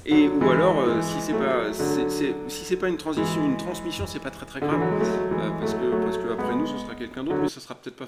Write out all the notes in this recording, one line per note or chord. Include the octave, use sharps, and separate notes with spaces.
D3 F#3
E3 G#3
E3 G#3
F#3 A3
D3 F#3
E3 G#3
D3
E3
F#3
G#3
F#3 A3
E3 G#3
F#3 A3
F#3 A3
G#3 B3
D3 F#3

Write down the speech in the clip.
Et ou alors, euh, si c'est pas, si c'est pas une transition, une transmission, c'est pas très très grave. parce que parce que après nous, ce sera quelqu'un d'autre, mais ce sera peut-être pas